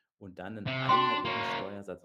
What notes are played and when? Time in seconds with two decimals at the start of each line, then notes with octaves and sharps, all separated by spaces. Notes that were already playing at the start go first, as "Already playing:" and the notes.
0.67 C3
0.89 D4 F#4 G5 C6
1.25 A#3 C#4